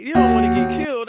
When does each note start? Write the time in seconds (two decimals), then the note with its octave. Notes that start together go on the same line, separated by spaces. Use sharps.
0.15 D#2 F#4
0.56 D#2